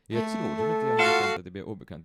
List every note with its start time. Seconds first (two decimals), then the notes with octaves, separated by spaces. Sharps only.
0.13 A3
0.57 A4
0.99 F4 F#4 F5 F#5 A5